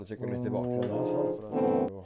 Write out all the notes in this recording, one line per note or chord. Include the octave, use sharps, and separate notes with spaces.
B2
D3 F3 D#4 F4 G#4 C5
B2 D3 E3 A3 B3 C4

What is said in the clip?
det sikkert litt i bakgrunnen her, sånn, for jeg må jo